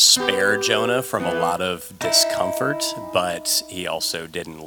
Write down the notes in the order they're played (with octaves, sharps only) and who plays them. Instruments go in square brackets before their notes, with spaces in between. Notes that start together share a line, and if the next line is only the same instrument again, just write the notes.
[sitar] B3 G4
E3 B3
[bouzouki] D#4 E4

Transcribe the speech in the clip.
spare Jonah from a lot of discomfort, but he also didn't